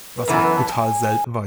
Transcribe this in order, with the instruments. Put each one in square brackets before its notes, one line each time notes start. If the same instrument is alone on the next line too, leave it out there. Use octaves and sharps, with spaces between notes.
[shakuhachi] B4
[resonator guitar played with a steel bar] F#2 E3 B3 [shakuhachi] A4
[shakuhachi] B4
A5
G#5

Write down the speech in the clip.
Was auch brutal selten war.